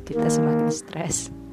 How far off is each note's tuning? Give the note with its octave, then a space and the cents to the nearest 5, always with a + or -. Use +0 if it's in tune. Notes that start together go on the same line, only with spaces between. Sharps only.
D#3 +5 A#3 +0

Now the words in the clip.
kita semakin stres,